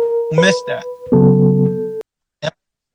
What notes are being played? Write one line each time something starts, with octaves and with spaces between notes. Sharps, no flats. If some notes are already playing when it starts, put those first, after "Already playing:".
Already playing: A#4
B4
C#3 F#3 B3 A4